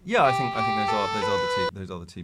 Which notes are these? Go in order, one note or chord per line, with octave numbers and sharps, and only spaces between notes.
G4
G4
A4
B4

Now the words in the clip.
Yeah, I think I think those are those are the two those are the two